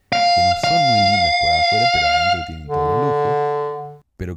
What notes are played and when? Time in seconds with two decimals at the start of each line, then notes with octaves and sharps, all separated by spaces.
0.13 F5
0.64 F5
2.67 D3